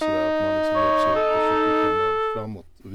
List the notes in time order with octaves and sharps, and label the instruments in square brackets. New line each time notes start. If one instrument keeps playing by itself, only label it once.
[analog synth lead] D#4
[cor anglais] C#5
A4